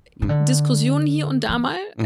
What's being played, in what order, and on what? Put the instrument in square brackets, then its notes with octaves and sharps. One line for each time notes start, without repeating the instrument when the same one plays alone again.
[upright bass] C#3
D3
E3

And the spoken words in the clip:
Mhm. Diskussionen hier und da mal, Mhm.